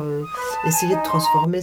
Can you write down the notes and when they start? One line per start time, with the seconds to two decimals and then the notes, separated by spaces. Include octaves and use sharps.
0.22 D#6
0.35 B4
0.51 A5
0.72 G#5
0.91 D#4
1.07 C6
1.23 A#5